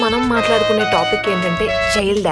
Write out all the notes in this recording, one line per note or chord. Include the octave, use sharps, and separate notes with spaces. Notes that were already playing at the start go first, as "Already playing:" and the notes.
Already playing: A4
G#3 D#4 F#4 C5 D#5
D#5 F#5
A3 D#4 F#4 C#5 E5
C#5 E5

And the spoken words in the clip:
మనం మాట్లాడుకునే టాపిక్ ఏంటంటే చైల్డ్